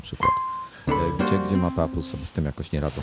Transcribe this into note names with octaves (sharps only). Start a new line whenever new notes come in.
C6
C#2 D4 A4 B5
G3 A#3 D4 F#4 C5
C4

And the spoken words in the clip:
przykład, e, gdzie, gdzie mapy Apple sobie z tym jakoś nie radzą.